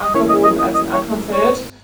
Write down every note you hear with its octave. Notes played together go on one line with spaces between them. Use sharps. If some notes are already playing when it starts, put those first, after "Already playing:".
D#5
E3 A#3 C#4 E4 C#5
D#5
D#5
D#5
D#5
C#5
C#5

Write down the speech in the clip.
Ackerboden, als ein Ackerfeld.